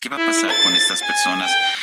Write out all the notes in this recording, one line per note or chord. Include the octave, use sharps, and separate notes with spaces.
E4
A6
G#5
G5